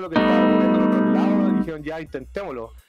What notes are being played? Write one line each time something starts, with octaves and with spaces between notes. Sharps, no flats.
G3 A3 B3 D#4